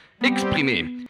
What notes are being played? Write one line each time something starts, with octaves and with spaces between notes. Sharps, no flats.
G3 B3 C4 G4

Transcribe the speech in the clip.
exprimée.